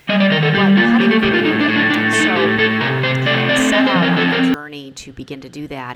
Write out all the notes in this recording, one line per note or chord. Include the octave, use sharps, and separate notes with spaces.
G3 D#5
D5
D#3 A#4
A4
G3 G4
A#3 F4
A3 G4
A4
A2 G4
F4
A2 D#4
D4
A2
D4
A2 D4
A3
D#4
A2 G4
A2 A4
C3 A#4
C3 C5
A3 D5
C4 D5
C4 D#5
C5
F3
A#4
C4 A4
A#4